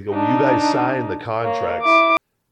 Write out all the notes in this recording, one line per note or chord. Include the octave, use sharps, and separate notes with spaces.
D4 D#4
A#3 C#5
E4 D6